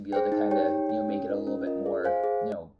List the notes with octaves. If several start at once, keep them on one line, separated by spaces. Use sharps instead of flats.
G#4 C5 G5
D#4
G4 C#5 G5
D#4
G4 C#5 G5
C#4
F4 A#4 D#5
C#4
F4 A#4 D#5
G#4
C5 F5 G#5
G#4